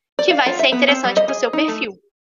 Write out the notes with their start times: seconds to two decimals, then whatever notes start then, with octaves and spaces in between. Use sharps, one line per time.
0.19 D5
0.30 F5
0.46 F4
0.59 E5
0.72 B3
0.88 C4
1.04 G3
1.17 D#5
1.28 G#4
1.53 D#4
1.68 A3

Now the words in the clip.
que vai ser interessante para o seu perfil.